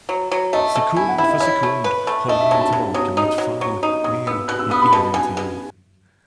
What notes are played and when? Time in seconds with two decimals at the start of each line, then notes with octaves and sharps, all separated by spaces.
0.09 F#3
0.31 F#3
0.53 A3 D#5
0.75 A3
0.96 E4 G#5
1.09 F#5
1.18 E4 E5
1.29 D#5
1.40 E4 C#5
1.63 A3
1.84 B4
2.07 A3
2.28 A3 D#5
2.40 E5
2.51 F#3 A5
2.61 A5
2.73 F#3 A5
2.94 F#3 D#6
3.17 D#4 D#6
3.38 F#3
3.61 F#3 C#6
3.83 D#4
4.04 F#3 D#6
4.27 B3 E6
4.48 B2 F#6
4.59 E6
4.70 B3 D#6
4.82 B5
4.92 B2 A5
5.14 B2 G#5
5.37 B2